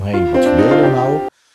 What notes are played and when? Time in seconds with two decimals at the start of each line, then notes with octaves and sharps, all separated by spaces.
0.14 F4
0.34 C4
0.46 D4
0.58 D#4
0.71 F4
0.83 G4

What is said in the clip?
hé, hey, wat gebeurde er nou?